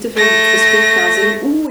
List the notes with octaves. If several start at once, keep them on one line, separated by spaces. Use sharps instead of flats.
A3 A#6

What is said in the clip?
te veel gecrispeerd gaan zeggen, oeh,